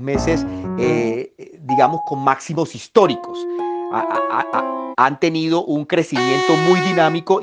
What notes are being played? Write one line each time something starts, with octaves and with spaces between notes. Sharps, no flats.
A#1
C#4
F#2
F#3
D#3
A3
G#5
F4
G#5
E4
C#5
C4
F#4